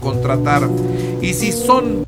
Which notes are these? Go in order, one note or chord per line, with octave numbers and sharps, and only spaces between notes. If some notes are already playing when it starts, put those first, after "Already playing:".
Already playing: B2
B2
D3
F3
F#3
A#3
B3
D3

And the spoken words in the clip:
contratar. Y si son